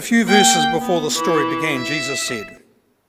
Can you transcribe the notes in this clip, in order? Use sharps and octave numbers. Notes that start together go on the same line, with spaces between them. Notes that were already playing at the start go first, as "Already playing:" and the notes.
A#3 G5
B3
E3
E5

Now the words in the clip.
few verses before the story began, Jesus said,